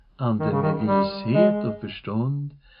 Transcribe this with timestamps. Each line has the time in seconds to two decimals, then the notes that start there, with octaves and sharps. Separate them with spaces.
0.39 D#3
0.51 C#3
0.62 D#3
0.87 G3
1.33 G#3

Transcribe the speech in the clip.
ande med vishet och förstånd,